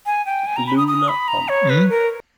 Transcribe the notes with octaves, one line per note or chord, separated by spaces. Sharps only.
G#5
G5
G#5
A#5
B5
D#6
D#6
B5
A#5
C#5
B4
A#4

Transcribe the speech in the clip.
Luna Combat. Mm.